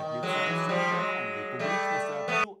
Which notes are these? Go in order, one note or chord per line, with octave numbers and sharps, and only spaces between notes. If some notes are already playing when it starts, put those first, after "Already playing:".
Already playing: D#3
F#3 G#3
E3 F#3
F3 G3
F#3 G#3
G3 A3
A3 B3